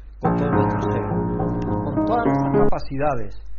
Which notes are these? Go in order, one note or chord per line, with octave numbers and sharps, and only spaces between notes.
A#1
G#2
G#2
A#1
A#1
G#2
D#4
C#3
G#3